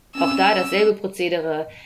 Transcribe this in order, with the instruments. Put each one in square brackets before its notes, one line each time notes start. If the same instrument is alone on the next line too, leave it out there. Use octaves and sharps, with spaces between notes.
[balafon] C4 C#4 [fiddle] E6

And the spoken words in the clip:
auch da dasselbe Prozedere,